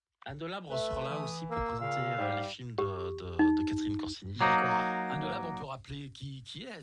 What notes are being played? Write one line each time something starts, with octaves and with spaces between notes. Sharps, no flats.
A3 B4 E5
E3 D#6
A#3 E6
A#2 C#3 F5
G#2 G3
G4
D#4
F#3 A#3 D#4